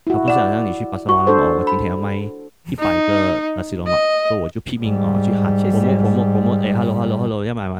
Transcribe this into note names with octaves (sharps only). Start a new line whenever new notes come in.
E4 F#4
D5 F#5 E7
F#4 C#6
D4 A4 C5
B5
D#4
D#5
G#2 G3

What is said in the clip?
他不是想让你去巴沙马拉哦，我今天要卖一百个拉西罗马，所以我就拼命啊去喊 promote promote promote，哎，hello hello hello，要买吗？